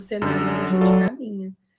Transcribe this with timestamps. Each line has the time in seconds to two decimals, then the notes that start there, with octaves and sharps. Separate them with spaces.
0.22 F#2 D3
0.69 F#3
0.81 F4 A4 D5